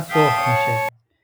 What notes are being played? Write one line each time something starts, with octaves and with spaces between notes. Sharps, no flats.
E5 F5 G5 A5 D#6
C#5 A5